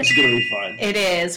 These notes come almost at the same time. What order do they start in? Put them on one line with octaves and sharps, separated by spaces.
D#7 F7 B6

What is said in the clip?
It's going to be fun. It is.